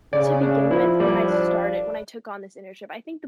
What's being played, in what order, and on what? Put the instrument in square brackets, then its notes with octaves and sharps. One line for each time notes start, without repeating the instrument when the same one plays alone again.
[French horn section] C#3 [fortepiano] D5
[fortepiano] D4
[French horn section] F3 [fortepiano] E4
[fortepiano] G3
D4